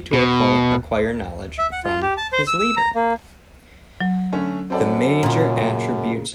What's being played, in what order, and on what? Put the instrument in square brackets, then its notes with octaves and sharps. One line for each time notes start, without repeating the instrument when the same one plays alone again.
[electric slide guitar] B2
[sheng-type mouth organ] E5
F#5
F4
G4
A5
C5
E6
E6
A#5
A#3
[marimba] F#3
[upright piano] D3 A3 C#4
[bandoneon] F#2 [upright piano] C4 A4 D5
[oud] A#2 C#3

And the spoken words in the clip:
to acquire knowledge from his leader. The major attributes